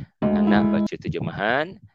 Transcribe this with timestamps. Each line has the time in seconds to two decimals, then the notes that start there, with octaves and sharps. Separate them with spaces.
0.22 D2 G#3
0.47 E4